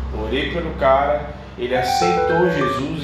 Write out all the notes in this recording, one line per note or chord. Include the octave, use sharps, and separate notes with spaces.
F#5
G5
A4
B4
G6
C#5
D6